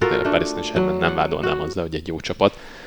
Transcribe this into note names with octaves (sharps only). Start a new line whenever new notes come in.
F4 F#4 A4 A#4
A3 D4
F#3
F#5
F#4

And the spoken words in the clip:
A Paris Saint-Germain nem vádolnám azzal, hogy egy jó csapat.